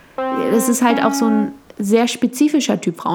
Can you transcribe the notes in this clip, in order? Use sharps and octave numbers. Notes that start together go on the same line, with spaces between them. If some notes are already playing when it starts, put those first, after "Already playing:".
C4
C#4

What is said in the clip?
das ist halt auch so ein sehr spezifischer Typ Frau.